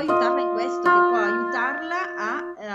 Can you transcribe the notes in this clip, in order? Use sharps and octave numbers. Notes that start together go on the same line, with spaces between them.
F4 D#5
F4